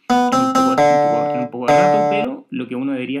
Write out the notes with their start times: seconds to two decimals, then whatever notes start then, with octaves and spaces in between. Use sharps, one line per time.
0.10 B3
0.33 C4
0.55 C4
0.78 D3
1.68 D3